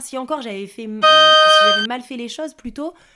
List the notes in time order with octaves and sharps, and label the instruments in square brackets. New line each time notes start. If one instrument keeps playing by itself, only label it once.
[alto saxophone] D#5 [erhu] G6